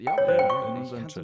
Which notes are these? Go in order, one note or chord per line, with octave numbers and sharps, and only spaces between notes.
G5
C#5
C5
G5
C#6